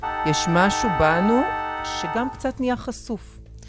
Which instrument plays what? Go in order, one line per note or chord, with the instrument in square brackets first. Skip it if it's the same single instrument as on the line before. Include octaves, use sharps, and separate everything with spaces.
[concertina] D#4 G4 A4 F#5 A5